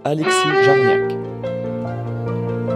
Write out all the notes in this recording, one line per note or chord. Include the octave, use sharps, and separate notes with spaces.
F#4
G4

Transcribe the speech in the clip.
Alexis Jarniak.